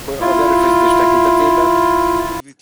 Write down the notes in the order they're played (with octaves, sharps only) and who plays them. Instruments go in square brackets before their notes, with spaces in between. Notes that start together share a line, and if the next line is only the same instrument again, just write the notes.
[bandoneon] E4 F4